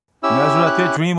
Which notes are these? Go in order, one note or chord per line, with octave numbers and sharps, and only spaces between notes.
C#4 E4 G4 E6
F#6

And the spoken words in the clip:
나즈라트의 Dream